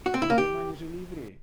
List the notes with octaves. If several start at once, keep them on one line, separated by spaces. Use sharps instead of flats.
F#4
C4
E4
A#3
G4